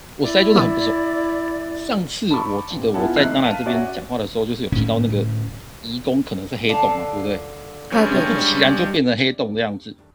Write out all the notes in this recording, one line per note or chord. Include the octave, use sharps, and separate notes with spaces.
E4 D5
A5 B5 C#6 D6
A1
B3 E4 F4 G#4 F#5 A5
F1 F2 D#4 E5 F#6 C7
F5 A5 B6 D#7
C#4 F#4 C#5 D5 E5
D1 A2 C#3 C#4
D3 F5 A5
G2 G3 G#3 C#4 B4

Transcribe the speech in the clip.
我实在就是很不爽。嗯、上次我记得我在娜娜这边讲话的时候，就是有提到那个。移工可能是黑洞嘛，对不对？啊，对，对，果不其然就变成黑洞这样子。